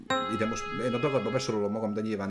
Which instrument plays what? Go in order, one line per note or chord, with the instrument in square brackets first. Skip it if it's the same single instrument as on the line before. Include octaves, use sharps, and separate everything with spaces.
[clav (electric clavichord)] C4 [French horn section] G#4 [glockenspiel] E6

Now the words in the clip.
ide most, én a dagadba besorolom magam, de nyilván